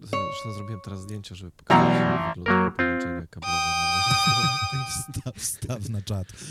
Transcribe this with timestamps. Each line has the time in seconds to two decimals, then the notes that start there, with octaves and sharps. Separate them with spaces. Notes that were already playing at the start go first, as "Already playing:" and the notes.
0.13 C#5
1.70 A1 B2 F#3 G3 A#5
2.46 F#3 A#3 A#4
2.79 C4 F4
3.44 G5 D#6